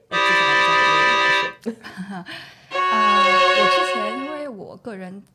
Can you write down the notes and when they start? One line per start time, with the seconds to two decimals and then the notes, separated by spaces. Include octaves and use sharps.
0.12 E4 G4 C5 D5 D6 D#6
2.71 F#4 C#5